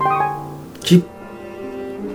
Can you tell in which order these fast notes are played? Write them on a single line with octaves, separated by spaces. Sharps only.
C6 G5 D#6 C#6 G#5